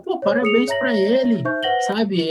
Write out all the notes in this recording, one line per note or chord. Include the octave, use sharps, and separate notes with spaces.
C5 C#5
G#4 D#6 C#7 F7
C#5 E5 A#5 A#6 F#7
D#4 C5 E5 C#6 G6
B4 C5 F#5 A#6 F#7 G7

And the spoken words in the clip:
Pô, parabéns para ele, sabe?